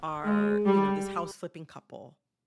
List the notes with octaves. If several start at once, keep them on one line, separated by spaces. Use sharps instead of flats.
G#3
G3